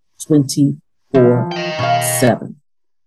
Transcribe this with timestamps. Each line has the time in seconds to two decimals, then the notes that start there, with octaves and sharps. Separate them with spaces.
1.15 E3 F3
1.52 D#5 G5
1.79 B2 F5